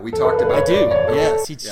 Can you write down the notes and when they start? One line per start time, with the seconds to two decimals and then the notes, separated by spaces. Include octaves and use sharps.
0.13 A4
0.25 B4
0.39 B4
0.49 C#5
0.74 D5
0.91 C#5
1.07 A4